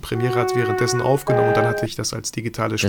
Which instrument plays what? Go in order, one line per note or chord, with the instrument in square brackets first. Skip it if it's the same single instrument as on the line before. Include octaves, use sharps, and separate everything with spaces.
[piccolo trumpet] F#4
[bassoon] G#3 [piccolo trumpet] G5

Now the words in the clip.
Premiere hat es währenddessen aufgenommen und dann hatte ich das als digitale Spur.